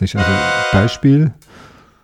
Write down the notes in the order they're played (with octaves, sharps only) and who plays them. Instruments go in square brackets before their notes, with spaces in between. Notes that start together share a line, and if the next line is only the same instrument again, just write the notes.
[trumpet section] F#4 B4 C5 D#5 F5 F#5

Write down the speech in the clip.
nicht. Also Beispiel,